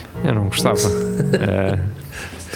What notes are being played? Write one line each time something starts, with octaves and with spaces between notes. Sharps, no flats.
A#1 A#4 B6
F#3 A#3 D#4 G#4 A#4 E7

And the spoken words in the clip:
Eu não gostava. Eh,